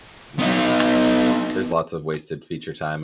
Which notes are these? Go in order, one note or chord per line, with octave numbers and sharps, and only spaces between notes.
B3 D#4